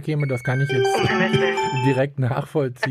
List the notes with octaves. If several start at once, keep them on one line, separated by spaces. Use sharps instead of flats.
C#7
G6
G4
G5
F#4
A3
G4
A5
E7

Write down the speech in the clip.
käme, das kann ich jetzt um direkt nachvollziehen.